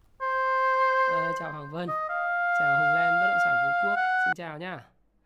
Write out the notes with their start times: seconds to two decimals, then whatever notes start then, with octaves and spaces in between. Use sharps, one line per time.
0.22 C5
1.88 D#5
2.09 F5
3.96 F#5